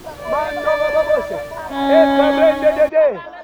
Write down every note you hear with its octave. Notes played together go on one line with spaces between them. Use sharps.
D5
C#4